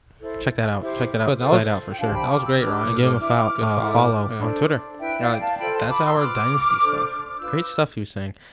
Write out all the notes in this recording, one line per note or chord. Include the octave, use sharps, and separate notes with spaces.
E4 A4 C5
E4 G4 C5
F4 A4 C5
G5
D4 G4 C5 F5 A5
G5 B5
D6 F6
E6 G6
D4 G4 B4 D6 F6
E4 B4
E4 A4 C5
D4 A4 C5
E4 B4 E5 G5
D5 F5
G5
F5 A5
F4 A4 C5 G5 B5
A5 C6
B5 D6
C6 E6
F4 B4 D6 F6
D4 A4 C5
F4 B4 E6 G6